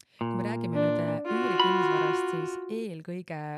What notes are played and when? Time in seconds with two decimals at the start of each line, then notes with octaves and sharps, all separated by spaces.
0.21 A#2
0.74 D4
1.26 F4 F#4
1.60 B5